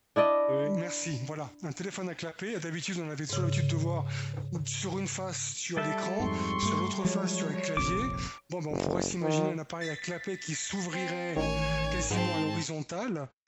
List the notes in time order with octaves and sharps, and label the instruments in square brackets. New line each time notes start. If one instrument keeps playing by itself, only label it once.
[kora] D4 E4 D5 D#5
[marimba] G#2 C#3
[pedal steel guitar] G3 A4 E5 [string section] A5
[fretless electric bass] F2 G#2 [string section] C6 C#6
[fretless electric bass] G2 A3
[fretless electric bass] F3 F#3 G#3 [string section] C#5
[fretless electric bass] F1 A#1 F2 [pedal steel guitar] D6
[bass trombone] F#1
D#3
[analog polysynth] A6 B6
[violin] C4
[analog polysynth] A1 D#3 [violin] C#5 G#5
[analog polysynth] G#2 [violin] C4 A5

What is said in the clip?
Merci, voilà. Un téléphone à clapet. D'habitude, on avait toujours l'habitude de voir sur une face, tu as l'écran, sur l'autre face, tu as le clavier. Bon, ben, on pourrait s'imaginer un appareil à clapet qui s'ouvrirait quasiment à l'horizontale